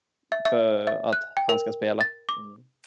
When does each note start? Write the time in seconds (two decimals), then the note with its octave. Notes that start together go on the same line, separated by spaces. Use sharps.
0.32 E5
0.45 E5
0.87 E5
1.13 F#6
1.37 G5
1.49 A#4
2.01 A6
2.29 D6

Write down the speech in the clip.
för att han ska spela. Mm.